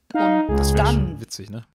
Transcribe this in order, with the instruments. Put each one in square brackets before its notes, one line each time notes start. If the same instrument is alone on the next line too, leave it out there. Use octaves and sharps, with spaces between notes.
[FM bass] D#4 [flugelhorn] F5
[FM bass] C#2 [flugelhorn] G#4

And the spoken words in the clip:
und Das dann schon witzig, ne?